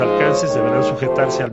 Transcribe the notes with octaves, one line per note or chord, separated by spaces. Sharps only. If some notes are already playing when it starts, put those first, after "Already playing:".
Already playing: G#2 F3 G#3
C#5
D#2 D#3 G#3
D2 C3 F3 A3 C5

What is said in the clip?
alcances deberán sujetarse al